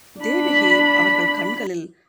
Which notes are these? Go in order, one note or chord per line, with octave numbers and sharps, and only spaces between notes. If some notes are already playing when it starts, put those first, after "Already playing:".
D4 B5